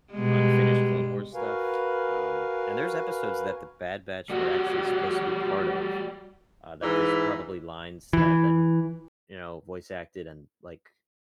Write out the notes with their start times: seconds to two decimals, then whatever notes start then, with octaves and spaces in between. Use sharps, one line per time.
0.12 B2 G3 G#3
1.34 F#4 A#4 B4 F5 G#5
4.30 G3 F#4
6.82 G#2 E3
8.13 E3